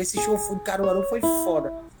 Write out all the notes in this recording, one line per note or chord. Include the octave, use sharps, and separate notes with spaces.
G#4
C#5
E4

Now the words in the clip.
Esse show do Caruaru foi foda.